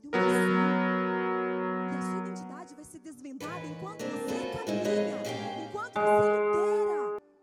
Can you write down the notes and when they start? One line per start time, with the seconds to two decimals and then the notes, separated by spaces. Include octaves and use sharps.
0.13 F#3 B3 A#4
3.40 D#2 D#3 E3 B4
3.99 A#3 C4 D4
4.28 B3 C#4 F4 F#4 A4 C5
4.67 G#3 D#4 E4
4.84 F3 B3 G#4 C#5 D#5 F5
5.25 A#3 C#4 G4 E5 F5 G5
5.96 G#3